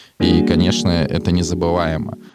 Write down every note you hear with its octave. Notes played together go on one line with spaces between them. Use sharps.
E3 G3 A#3 D4 F#4 G#4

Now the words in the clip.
и, конечно, это незабываемо.